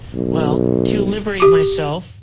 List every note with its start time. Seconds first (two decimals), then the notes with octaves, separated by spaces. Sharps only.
0.14 B1
1.40 G4 D6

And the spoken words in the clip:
Well, to liberate myself